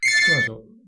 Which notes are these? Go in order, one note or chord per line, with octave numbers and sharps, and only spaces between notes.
A6 C7 C#7